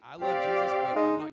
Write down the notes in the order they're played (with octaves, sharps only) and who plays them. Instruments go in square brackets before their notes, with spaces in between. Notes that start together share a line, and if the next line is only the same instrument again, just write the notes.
[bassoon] C4 [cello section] G4 D5 F5
[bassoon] G#3 [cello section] D#4